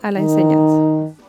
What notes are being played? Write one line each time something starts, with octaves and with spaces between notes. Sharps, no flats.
D#3 D#4